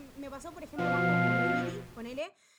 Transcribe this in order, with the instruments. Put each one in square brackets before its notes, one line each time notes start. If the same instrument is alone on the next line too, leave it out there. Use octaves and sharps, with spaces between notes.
[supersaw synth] B2 F3 [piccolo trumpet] F5